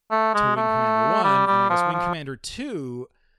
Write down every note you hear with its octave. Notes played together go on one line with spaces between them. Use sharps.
A3
G#3
A3
G3
G3
F3
F3